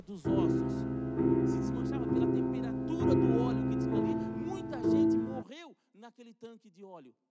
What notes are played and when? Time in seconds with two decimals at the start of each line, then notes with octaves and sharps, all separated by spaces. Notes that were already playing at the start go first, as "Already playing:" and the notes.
0.25 C#2 C3 E3
1.17 C#2 C3 E3
2.08 C#2 C3 E3
3.00 C#2 C3 E3
3.92 A2 E3 A3
4.84 A2 E3 A3